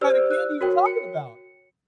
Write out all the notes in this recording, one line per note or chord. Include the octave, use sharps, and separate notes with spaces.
G4 C5 D5 E6
F#6
F#4 A#4 C#5 G5
C#7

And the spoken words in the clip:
kind of candy you're talking about.